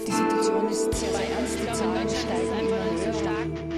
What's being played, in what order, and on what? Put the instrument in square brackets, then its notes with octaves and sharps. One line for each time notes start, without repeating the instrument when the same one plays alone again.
[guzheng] A3 C4 [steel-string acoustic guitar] B3 D4 A5